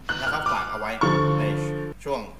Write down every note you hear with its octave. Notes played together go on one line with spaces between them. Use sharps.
F#6
F6
D6
D3 F3 C#6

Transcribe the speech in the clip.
นะครับ ฝากเอาไว้ในช่วง